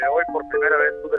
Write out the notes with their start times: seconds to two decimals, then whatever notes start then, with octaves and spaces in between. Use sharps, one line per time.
0.02 F5
0.28 D4
0.54 A4
0.80 C5